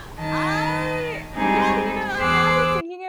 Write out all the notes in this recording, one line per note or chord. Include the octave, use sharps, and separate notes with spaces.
D#3 D#5 A5
G3 G#3 C4 D#4 G#4
E2 G#4 C5 D6 E6 F#6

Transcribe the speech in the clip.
I, yeah, you know, I have been thinking